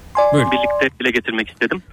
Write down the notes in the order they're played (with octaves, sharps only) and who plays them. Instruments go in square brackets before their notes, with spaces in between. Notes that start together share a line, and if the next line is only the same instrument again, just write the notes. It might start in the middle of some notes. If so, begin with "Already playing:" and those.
[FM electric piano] D5 G#5 C6